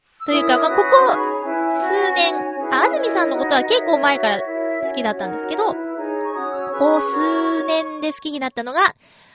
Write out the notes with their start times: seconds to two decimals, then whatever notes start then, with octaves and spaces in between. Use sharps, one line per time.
0.19 E6
0.29 C#4 E4 A#4 C#5 D#6
0.66 C#4 F#4 B4
1.04 D#4 G#4 C#5 C#6
1.17 B5
1.30 A#5
1.42 C#4 E4 B4 G#5
1.80 C#4 F#4 B4
2.18 D#4 F#4 C#5
2.55 C#4 E4 G#4 B4
2.93 E4 A#4 C#5 D#5
3.32 D#4 F#4 B4
3.69 D#4 A#4 C#5 E5
4.07 F#4 C#5
4.44 E4 A#4 C#5 E5
4.82 C#4 F#4 C#5
5.20 D#4 F#4 A#4 C#5
5.58 E4 B4
5.95 D#4 G#4 C#5
6.23 C#6
6.33 C#4 F#4 C#5 D#6
6.51 E6
6.70 C#4 G#4 B4 C#6
7.08 F#4 A#4 C#5
7.46 C#5